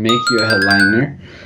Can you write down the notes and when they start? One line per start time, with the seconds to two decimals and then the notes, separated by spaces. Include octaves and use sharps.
0.09 D#6
0.27 F6
0.38 F6
0.50 G6
0.62 G#6
0.71 G6
0.80 F#6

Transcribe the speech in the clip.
make you a headliner.